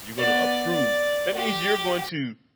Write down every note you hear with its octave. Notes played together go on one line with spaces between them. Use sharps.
B3 D5
D5
G4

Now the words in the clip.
You're going to approve. That means you're going to